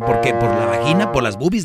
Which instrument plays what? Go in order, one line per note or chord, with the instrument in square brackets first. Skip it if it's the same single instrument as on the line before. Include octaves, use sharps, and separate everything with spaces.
[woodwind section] A#2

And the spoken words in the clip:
¿Por qué? ¿Por la vagina? ¿Por las boobies?